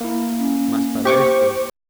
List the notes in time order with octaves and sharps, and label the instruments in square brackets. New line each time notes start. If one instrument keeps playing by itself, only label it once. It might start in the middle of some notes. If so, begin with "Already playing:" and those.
[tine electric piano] A#3 E4
[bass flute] C#4
[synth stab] G4 C#6 D6 [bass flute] C5